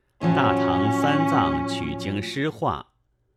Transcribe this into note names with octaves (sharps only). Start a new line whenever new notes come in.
A2 F3 F#3 C#4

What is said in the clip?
《大唐三藏取经诗话》，